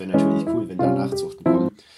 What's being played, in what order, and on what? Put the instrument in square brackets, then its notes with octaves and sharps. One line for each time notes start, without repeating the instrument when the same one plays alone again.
[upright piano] E3 G#3 C#4
E4
C3 G3 C#4 F4
G4
F3 C4 E4